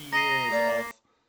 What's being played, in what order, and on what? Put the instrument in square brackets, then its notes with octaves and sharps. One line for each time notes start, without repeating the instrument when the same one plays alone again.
[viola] D#5 [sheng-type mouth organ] A#5 [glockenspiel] A#6 C7
[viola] A#3 [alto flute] D5